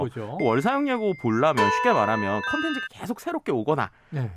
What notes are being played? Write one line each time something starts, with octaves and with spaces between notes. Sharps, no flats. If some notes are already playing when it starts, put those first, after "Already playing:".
C7
A4 B4 C6 A6 E7
D#6 G6